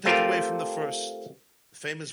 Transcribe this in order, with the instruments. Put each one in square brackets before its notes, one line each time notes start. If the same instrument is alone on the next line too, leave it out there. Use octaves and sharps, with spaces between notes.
[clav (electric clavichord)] A3 C4 F4 G4 A#4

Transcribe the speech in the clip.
take away from the first. The famous